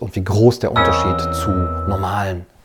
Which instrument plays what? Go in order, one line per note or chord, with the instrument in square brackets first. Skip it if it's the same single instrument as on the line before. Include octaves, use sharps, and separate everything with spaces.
[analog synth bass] E2 [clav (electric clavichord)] C#3 C#4 [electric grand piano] C4 A#4 D#5 [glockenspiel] E6